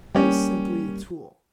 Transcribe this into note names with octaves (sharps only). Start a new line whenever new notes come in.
G3 A#3 C#4 G4